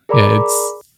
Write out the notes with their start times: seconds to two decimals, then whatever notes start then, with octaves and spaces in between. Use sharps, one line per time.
0.09 G#4 A#4 D5 A#5 B5 D6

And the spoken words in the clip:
Yeah, it's